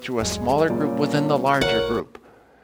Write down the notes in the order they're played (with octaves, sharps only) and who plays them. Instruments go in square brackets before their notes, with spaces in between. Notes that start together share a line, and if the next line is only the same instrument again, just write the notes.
[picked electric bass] D#1 G2 F#3 [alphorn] G#3
[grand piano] A#2 [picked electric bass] G3 [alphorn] C#4
[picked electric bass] B1 [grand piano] A#4 [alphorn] C#5 [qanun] F#5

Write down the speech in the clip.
through a smaller group within the larger group.